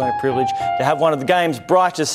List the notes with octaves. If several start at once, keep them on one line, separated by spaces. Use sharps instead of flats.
G#5
G5
F5